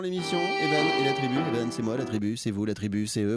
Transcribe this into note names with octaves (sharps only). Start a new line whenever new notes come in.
E3 A#3 D4 G4
C#3 G3 A#3 E4
E3 G3 B3 E4
F#3 B3 E4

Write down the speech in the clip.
l'émission. Evan et la tribu. Evan, c'est moi, la tribu, c'est vous, la tribu, c'est eux.